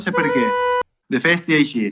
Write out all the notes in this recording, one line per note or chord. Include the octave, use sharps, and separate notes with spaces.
B4
A#4
B4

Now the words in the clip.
sé per què, de festa i així.